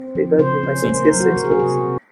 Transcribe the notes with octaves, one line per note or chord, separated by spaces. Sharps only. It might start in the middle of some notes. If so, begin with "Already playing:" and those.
Already playing: C4
F3
C#3 C5
C#4
A#3 C5
A#4
F#3
F#4
C3 A#4
G#4
F#4
C3 G#4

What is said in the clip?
Foi da Vila, essas questões todas.